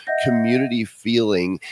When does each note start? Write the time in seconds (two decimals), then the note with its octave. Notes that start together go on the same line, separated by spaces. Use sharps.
0.07 D#5 E5 F#5 G6 A#6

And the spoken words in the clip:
community feeling.